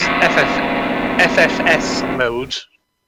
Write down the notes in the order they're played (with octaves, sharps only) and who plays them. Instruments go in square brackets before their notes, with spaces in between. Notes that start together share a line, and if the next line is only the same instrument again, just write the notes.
[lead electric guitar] F2 C#3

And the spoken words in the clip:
FF, ffs mode